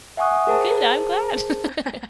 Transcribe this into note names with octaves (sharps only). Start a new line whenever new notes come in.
E5 F#5 G#5 C#6 D#6 F#6
G#4 A#4 C5 A5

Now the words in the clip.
Good, I'm glad.